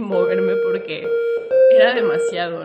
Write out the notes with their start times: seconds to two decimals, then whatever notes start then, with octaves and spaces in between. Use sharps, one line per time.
0.12 A#4
1.04 A#4
1.51 C5
1.96 A#4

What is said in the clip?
moverme porque era demasiado,